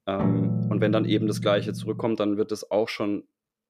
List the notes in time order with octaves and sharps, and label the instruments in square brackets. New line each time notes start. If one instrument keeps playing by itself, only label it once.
[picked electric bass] A#2 E3 F#3 A3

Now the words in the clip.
Ähm, und wenn dann eben das Gleiche zurückkommt, dann wird es auch schon